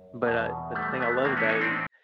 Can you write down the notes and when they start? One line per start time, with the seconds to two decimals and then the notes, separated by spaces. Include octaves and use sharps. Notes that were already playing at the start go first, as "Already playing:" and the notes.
Already playing: F#2
0.25 E2 B2
0.75 G3 A3
1.00 A3 B3
1.24 A2 E3 A#3 C4
1.37 B3 C#4
1.43 D4
1.49 C#4 D#4
1.61 C4 D4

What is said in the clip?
But, uh, but the thing I love about it is